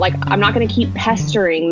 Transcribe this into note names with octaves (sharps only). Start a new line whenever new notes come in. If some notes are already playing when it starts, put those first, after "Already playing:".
Already playing: F#2
C#3
C#3 C#4
F#2 C#4
F#2 A3
G2 C#4
B3
G2
F#3
D3 E3